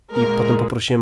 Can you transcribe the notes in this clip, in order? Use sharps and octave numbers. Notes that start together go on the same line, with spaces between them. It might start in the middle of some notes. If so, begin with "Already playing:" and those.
A#2 G#3 A#4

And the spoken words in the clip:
i potem poprosiłem